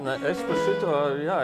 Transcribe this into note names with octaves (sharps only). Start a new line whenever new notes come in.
C#4
B3
A#3
E3 G#3 B4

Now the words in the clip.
Ne, es par šito, jā.